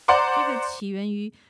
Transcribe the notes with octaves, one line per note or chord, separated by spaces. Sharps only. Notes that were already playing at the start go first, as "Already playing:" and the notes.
C5 D5 F#5 A#5 C6 D6